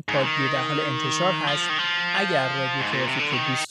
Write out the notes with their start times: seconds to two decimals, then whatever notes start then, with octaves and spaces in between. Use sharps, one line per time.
0.08 G#2
0.23 D#3
1.47 F3
1.69 D#3
1.78 F3
2.80 G#2
2.93 A#2
3.07 C3
3.19 D3
3.33 D#3